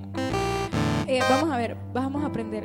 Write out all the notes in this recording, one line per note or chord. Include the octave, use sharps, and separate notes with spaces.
C4
A#1 G4
E2 A2 D3
C5 D#5 G5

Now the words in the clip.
Eh, vamos a ver, vamos a aprender.